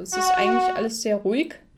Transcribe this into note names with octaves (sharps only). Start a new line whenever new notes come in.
F#4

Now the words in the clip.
Es ist eigentlich alles sehr ruhig.